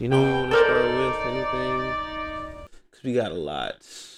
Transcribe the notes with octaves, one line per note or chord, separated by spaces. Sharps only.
B2 G5
D#4 A4 A#4 C5 D5